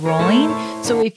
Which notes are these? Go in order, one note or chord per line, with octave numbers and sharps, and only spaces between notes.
A#4 C#5
A3 E4 C5 A5
C#5
D3 D4 A#4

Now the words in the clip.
rolling. So if,